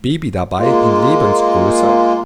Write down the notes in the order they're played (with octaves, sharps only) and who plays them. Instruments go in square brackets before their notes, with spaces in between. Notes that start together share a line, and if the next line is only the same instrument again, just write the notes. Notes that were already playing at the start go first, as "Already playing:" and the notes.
[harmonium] G#3 A#3 F4